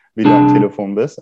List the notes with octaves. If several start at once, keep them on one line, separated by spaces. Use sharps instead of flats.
C2 D4 G#4 A5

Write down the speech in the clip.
wie du am Telefon bist.